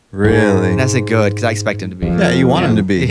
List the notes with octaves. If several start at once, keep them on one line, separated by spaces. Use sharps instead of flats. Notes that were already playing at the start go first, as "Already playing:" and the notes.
G#2
F2